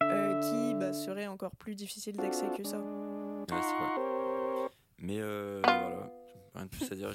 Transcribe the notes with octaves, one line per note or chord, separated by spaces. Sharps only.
D3 E5
C4 D4 F4 F#4 A4
G#3 D4
D#4 F4 F#5 A#5 C6 C#6
C4 G4 A#4 C5 C#5
B3 F4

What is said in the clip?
qui bah, seraient encore plus difficiles d'accès que ça. Ouais, c'est vrai. Mais voilà, rien de plus à dire.